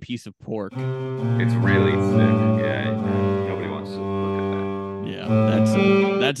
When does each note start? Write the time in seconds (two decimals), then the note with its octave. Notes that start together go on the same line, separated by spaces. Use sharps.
0.72 C3
1.18 A#2
1.63 G2
2.09 A2
2.54 A2
3.00 G2
3.90 G2
5.26 A2
5.72 G3